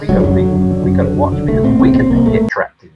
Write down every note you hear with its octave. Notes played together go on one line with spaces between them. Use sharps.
D3 F#3
G3
F#2 F#3
D3
F#2
D3
F#2
D3
F#2
D3
C2 A3
A#2 C4
C2 C4
A#2 C4
C2 A#3
A#2 A3